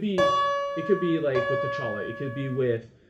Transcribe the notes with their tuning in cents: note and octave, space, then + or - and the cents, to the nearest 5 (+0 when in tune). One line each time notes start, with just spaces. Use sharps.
C#5 +30
C#5 +25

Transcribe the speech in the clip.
be it could be like with T'Challa, it could be with